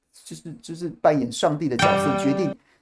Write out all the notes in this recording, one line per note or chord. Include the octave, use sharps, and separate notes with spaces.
G3 G5